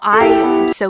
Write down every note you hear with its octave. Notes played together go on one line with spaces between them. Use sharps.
A4
E4 G4
B3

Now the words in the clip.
I am so